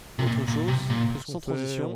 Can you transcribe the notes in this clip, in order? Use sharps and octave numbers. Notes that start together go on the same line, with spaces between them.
C3
A#2
A#2
C3
A#2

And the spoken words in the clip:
autre chose, Qu'est-ce qu'on sans fait transition.